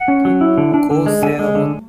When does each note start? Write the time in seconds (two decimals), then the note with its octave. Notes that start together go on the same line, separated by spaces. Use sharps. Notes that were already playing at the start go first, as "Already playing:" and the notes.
Already playing: F#5
0.08 C#4
0.25 F#3
0.41 E4
0.58 D3
0.74 D4
0.90 D3
1.06 G#3
1.22 D3 G#5
1.39 G#3
1.55 D3